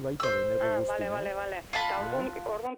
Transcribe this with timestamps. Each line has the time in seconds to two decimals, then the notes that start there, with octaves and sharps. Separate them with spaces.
0.20 C5 E6
1.73 F4 F#5 A5 B5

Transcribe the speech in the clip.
baitare nego Ah, guztin, bale, bale, eh? bale. Eta orduan, orduan